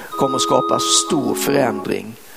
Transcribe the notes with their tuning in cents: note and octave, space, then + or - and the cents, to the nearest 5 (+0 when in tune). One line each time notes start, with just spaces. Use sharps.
E4 +20 G#4 +0 D#6 +0
G#3 +35 C#4 +0 F#4 +0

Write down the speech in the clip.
kommer att skapa stor förändring